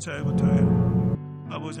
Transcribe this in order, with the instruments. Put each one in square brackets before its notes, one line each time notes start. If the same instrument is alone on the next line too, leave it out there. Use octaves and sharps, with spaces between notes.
[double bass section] F1 A#2 C#3 F3 F#3 A3